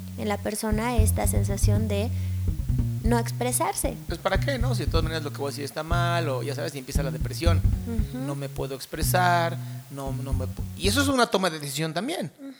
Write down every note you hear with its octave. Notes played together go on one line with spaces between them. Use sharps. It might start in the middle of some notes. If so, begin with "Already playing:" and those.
Already playing: F#2
C#3
F2
F#2
G#2
A#2
G#2
F#2
D#3
C#3
B2
A#2
B2
D#3
C#3
B2
B2
A#2
G#2
A#2
B2
D#3
A#2
F#2
G#2
F#2
C#3
B2
B2
F#2
F#2
F#2